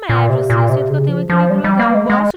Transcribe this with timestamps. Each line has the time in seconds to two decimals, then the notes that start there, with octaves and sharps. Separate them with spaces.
0.09 A#2
0.29 C3
0.50 A#2
0.69 C3
0.89 C#3
1.09 F3
1.30 F3
1.50 G3
1.64 G3
1.79 A#3
1.95 G#3
2.10 G#3